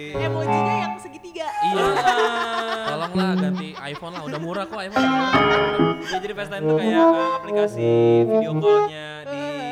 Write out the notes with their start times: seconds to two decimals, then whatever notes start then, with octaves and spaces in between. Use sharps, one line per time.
0.14 A#2 C#3 G3
0.46 G#3 F#5 A5 D6
1.48 G#5
1.73 G4
1.96 F#5
2.15 A4
3.15 F#3
4.96 C4 F6 G7
5.33 A1 D2 G#4 D#6 C#7 G7
5.79 E3
6.57 D#3
6.79 A3
6.92 E4
7.16 C5
7.46 G#3
7.68 A#2
8.24 A3
8.46 D#3
8.63 G#4